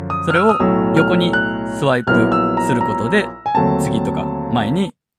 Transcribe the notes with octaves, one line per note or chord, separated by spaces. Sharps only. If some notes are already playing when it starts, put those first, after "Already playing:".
Already playing: F#2 D3 F3
D#6
F6
E6
D#6
B1 A2 F#3 A3 E6
F6
F#6
A#1 A#2 F#3 B3 E4 F6
E6
A#5
A#5
G#5
D#2 D3 F#3 A3 C4 A5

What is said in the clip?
それを横にスワイプすることで次とか前に